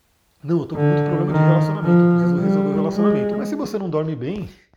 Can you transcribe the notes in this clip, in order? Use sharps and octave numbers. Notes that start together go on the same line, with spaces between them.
D3
D#3
F3
G3
G#3